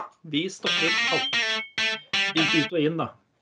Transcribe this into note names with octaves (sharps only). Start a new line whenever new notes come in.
F3
G3
A3
A#3
C4
A#3
A3
A3
G3
G3
A3